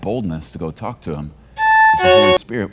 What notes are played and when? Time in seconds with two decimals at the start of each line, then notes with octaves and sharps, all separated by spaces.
1.57 A5
2.00 F#4 C#5